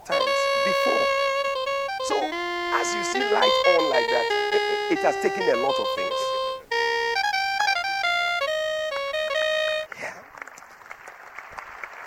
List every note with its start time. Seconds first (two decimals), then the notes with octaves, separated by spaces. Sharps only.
0.12 C#5
0.20 C5
0.27 C#5
1.44 C#5
1.55 C5
1.67 C#5
1.88 G5
2.00 C5
2.10 G#4
2.22 D#4
2.32 F4
3.14 G4
3.20 G#4
3.42 C5
3.64 C#5
3.79 C5
3.93 A#4
4.08 A#4
4.30 G#4
4.52 G#4
4.96 G4
5.40 A#4
5.54 C#5
5.69 C5
5.84 C5
5.97 C#5
6.11 C5
6.72 A#4
7.15 G5
7.24 G#5
7.33 G5
7.60 G#5
7.67 G5
7.75 F5
7.84 G5
8.04 F5
8.41 C#5
8.47 D#5
8.91 C#5
9.13 D#5
9.30 C#5
9.35 D#5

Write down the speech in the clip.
times before. So as you see light on like that, it, it, it has taken a lot of things. Yeah.